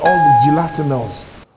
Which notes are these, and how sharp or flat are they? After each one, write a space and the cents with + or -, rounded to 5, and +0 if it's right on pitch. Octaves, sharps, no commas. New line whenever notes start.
G#5 -15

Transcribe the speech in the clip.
all the gelatinous